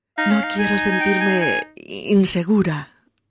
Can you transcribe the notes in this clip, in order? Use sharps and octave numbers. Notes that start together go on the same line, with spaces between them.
D#4 F5
C#4
D#4
G#5
G#5
G5
G#5
G#5